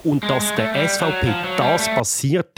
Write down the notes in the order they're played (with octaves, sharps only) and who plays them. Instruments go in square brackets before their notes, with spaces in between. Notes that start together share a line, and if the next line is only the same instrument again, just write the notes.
[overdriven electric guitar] G#3
G#3
A3
G3
F#3
F3
F#3
G3
A3